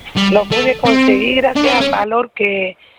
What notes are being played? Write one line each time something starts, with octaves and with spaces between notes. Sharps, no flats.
G3
A3
C4
D4
C#4
C4
C#4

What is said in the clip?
lo pude conseguir gracias al valor que,